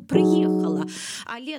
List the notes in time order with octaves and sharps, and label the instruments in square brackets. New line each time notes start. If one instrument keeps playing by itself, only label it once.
[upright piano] F#3 D#4 G#4